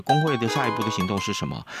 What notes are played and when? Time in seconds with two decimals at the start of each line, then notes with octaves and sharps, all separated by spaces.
0.09 G5
0.27 C#6
0.46 D#4 G#4 B4
0.55 C#6
0.64 C6
0.81 C#6
1.00 C#6
1.17 C6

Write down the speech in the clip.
工会的下一步的行动是什么？